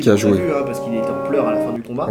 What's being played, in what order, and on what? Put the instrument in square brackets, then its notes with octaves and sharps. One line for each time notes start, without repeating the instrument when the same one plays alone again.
[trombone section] C#3 G3 A#3 C#4
C#4
D#4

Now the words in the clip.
Qui a joué. vu, hein, parce qu'il était en pleurs à la fin du combat.